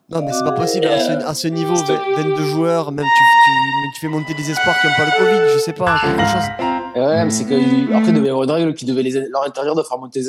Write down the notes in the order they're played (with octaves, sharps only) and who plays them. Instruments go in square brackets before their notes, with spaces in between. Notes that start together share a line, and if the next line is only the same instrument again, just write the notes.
[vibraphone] D5 D#5 F5
C4 F#4 D#5 D6
G#4 F5 F#5
E4 A#4 C5
E4 F5
B3 C5
[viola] G4
A#5
[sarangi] B5
[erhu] F#5
[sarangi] A4
[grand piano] A5 C6 D6 E6 F#6 G#6
C#2 D3 F3
G#2 F5 A#6 F#7
B6
C4 F4 F5 A#5
[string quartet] A2
B3
A3